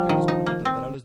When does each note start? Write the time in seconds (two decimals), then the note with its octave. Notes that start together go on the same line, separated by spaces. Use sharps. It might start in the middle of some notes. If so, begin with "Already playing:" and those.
Already playing: F3 G3
0.09 D#3
0.28 D#4
0.46 A#3
0.65 C4